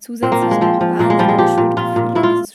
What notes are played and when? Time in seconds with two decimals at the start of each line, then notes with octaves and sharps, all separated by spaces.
0.22 A#2 C4
0.32 A#3
0.42 F3
0.51 G#3
0.61 F3 C4
0.81 F3
0.99 A#2 A#3
1.10 G#3
1.19 F3 G3
1.29 G#3
1.38 F3 G4
1.58 A#2
1.77 A#2 F4
1.96 A#2
2.15 A#2 E4
2.23 F4